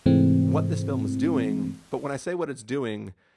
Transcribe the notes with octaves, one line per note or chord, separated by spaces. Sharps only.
G#2 C3 E3 G#3 A3 C4